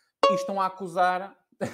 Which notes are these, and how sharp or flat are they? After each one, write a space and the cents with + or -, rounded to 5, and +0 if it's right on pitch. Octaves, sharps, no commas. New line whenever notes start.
C#5 +0